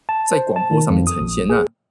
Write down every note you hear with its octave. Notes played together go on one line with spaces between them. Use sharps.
A5
C5
A5
D#3
F2
D#6
A#1
G#4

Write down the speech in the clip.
在广播上面呈现。那